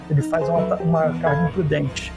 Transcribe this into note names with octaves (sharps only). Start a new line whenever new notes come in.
D#4
G#4 C5
F#3 A4 B4 E5
G4
E3 B3
A4 F5 B5 G#6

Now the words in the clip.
Ele faz uma, uma carga imprudente.